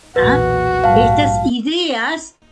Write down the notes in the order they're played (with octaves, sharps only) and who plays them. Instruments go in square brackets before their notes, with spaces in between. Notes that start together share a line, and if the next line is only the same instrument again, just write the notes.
[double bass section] B1 E2 A#2 [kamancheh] F#4 [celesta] B4
[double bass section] A#1 G#2 G3 [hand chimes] F5 A5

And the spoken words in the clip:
¿ah? Estas ideas